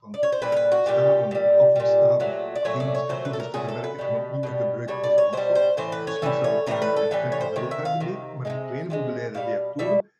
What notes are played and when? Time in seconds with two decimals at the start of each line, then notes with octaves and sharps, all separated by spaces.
0.14 D5
0.23 C#5
0.32 C5
0.42 A#2 G3 B4
0.52 A#4
0.57 B4
0.72 F#4
0.86 A#2 G3 G4
1.31 A#2 G3
1.76 A#2 G3
2.20 A#2 F#3 A3
2.55 D5
2.65 A#2 F#3 A3 C#5
2.80 D5
2.95 C#5
3.09 A#2 F#3 A3 C5
3.25 B4
3.33 A4
3.40 A#4
3.54 A#2 F#3 A3 G#4
3.69 A4
3.84 B4
3.99 B2 G3
4.43 B2 G3
4.88 B2 G3 C#5
5.04 D5
5.18 C#5
5.33 B2 G3 C5
5.55 C5
5.77 A2 E3 C5
5.92 B4
6.07 C#5
6.22 A2 E3 G3 E5
6.44 C#5
6.66 A2 E3 G3 A#4
6.82 B4
6.96 A4
7.11 A2 E3 G3 B4
7.32 C#5
7.41 C5
7.56 C3 D#3 C#5
7.71 E5
7.85 F5
8.00 C3 D#3
8.45 D#3 G#3
8.50 C3
8.90 C3 D#3 G#3
9.34 B2 G3 F5
9.79 B2 G3 E5